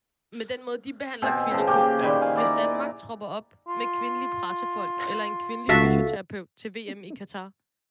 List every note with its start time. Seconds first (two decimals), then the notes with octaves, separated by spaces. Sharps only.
1.22 B2 C4 G#5
1.51 C#3 F3
1.67 A#3 G4 C#5 G5
2.03 A#2 D#3 B5 C6
2.21 F5 G#5
2.35 E4 D5 A#5
3.68 F4
5.69 C#2 F#4 A4 E5 F5